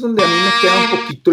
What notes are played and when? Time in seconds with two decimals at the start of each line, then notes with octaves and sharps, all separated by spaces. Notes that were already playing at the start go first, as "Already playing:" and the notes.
0.19 A#3